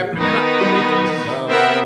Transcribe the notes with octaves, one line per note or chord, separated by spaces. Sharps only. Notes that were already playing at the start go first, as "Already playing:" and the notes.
D#3 B3 D#4 B4
B3 C4 A#4 E5 F#5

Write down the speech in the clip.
a primeira Crônicas.